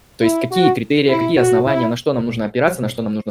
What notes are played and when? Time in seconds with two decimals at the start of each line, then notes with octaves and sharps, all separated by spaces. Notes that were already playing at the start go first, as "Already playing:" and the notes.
0.22 E4
0.51 F#4
1.09 E4
1.37 F#4
1.66 E4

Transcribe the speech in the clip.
То есть какие критерии, какие основания, на что нам нужно опираться, на что нам нужно